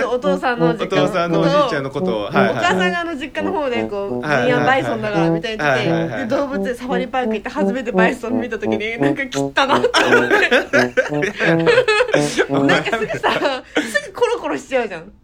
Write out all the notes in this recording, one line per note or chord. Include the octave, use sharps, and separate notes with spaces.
F#3
E3
D3
E3
F#3
G3
F#3
G2
A2
B2
D3
E3
E3
G3
F#3
A3
G3
F#3
A2
A2
C#3
C#3
B2
B2
B2
D3
E3
D3
C#3